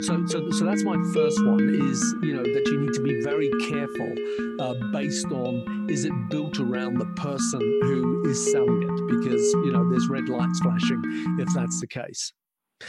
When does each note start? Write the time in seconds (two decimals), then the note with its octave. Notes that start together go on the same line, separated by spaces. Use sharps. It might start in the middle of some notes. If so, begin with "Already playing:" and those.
Already playing: G#3 D#4 A#4
0.08 F3
0.30 A#4
0.51 G#3
0.73 D#4
0.95 F3
1.16 A#4
1.37 G#3
1.59 D#4
1.80 F3
2.02 A#3
2.23 F4
2.45 G#4
2.66 A#3
2.88 A#3
3.09 F4
3.31 G#4
3.52 A#3
3.73 A#3
3.95 F4
4.17 G#4
4.39 A#3
4.59 C5
4.81 G#3
5.03 F4
5.24 F3
5.45 C5
5.67 G#3
5.89 F4
6.10 F3
6.31 C5
6.53 G#3
6.74 F4
6.96 F3
7.18 F3
7.39 A#3
7.60 G#4
7.81 F3
8.03 F3
8.25 A#3
8.47 G#4
8.68 F3
8.89 F3
9.10 A#3
9.32 G#4
9.54 F3
9.75 F3
9.97 A#3
10.18 D#4
10.39 F3
10.61 F3
10.83 A#3
11.04 D#4
11.26 F3
11.47 F3